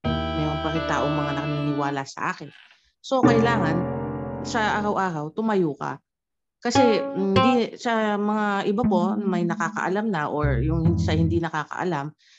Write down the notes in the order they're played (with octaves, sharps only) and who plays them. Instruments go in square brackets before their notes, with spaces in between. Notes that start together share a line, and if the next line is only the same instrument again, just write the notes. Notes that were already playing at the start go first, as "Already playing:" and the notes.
[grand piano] D#2 [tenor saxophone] E4 [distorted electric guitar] G5
[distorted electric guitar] D4
[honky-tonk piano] F1 D3 A#3 C#5 D6 A6
[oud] C#4
C4
[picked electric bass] G#3 A3
C2
F2 G#2 E3